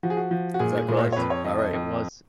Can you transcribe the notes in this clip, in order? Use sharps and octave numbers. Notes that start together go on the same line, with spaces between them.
F3 F#4
G#4
F#4
F3
F#4
A#2 G#4
A#2
C#5
F2 B4
C#5
F2 D#5
D#5
F2